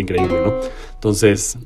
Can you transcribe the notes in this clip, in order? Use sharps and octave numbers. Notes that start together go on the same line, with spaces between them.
F#4
F#3
C4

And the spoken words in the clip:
increíble, ¿no? Entonces,